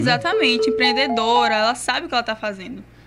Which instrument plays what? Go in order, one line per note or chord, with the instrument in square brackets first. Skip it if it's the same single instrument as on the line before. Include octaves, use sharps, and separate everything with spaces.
[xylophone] C#5
A4
A4
G#5
F5
G#5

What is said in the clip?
Exatamente, né? empreendedora, ela sabe o que ela está fazendo